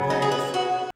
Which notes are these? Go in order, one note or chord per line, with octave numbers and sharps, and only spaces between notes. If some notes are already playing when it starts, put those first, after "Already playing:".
Already playing: C#3 F#3 B3
D#4
G#4
B4
F#4